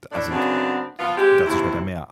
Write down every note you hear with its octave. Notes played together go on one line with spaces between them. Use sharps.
A2 D4
F#2 C#3 B3 C4 D4
F3 B3 F4
G#3 C4 G4
D#2 G#2 C3 E4